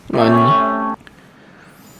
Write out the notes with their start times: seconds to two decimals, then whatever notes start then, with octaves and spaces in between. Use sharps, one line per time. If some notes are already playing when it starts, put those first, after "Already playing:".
0.13 C3
0.20 A3
0.27 C#4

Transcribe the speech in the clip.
Annyi.